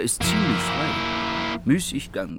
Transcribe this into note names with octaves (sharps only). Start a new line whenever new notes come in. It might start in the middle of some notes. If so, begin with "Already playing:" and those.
F#2 F3 A#3 E4